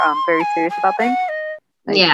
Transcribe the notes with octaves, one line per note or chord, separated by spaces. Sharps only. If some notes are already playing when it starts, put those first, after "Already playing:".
Already playing: C6
G#5
G#5
F#5
D#5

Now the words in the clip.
um, very serious about things. Like, Yeah.